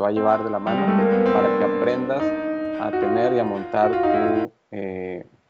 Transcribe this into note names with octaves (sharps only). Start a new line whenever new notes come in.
C4
G3
G#3
A3
A#3
B3
C4
D4
D#4
F#4
F4
F#4
F4
D#4
E4
F4